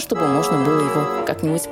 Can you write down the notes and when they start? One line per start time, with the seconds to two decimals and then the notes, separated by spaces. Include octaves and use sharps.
0.14 F#3 A#3 G#4 B5 E6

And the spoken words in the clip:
чтобы можно было его как-нибудь